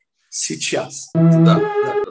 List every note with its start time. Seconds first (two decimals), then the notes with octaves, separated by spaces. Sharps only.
1.15 E3
1.56 G#4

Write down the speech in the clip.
Сейчас. Да, да. Тогда,